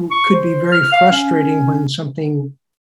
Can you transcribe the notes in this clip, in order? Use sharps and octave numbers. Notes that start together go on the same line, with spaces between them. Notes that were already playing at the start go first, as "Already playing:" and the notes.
C#6
C5
F6
F5
C#4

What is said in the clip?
could be very frustrating when something